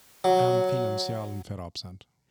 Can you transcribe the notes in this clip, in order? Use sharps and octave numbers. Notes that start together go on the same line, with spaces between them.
F#3